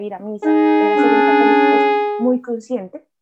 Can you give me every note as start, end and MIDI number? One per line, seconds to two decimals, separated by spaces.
0.44 0.88 63
0.44 2.35 68
0.96 2.04 61
0.96 2.04 62